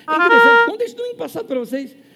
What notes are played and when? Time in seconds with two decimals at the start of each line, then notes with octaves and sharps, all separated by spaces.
0.08 D#4
0.19 F4
0.29 A#4